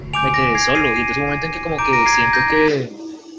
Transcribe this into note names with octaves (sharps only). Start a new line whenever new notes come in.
G#5 D6 G6 D7 F7
A#6 D7
G#6 C7
C7 D#7
C7 D#7
A#5 D6 G6 D7
D#7
A#6 D7
G#6 C7
G6 A#6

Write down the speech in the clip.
me quedé solo. Y entonces un momento en que como que siento que